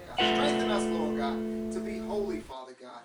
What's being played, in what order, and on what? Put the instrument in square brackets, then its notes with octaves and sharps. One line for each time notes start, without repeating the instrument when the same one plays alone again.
[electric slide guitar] A3 F4 B4 F#5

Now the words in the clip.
Yes, God. Strengthen us, Lord God, to be holy, Father God.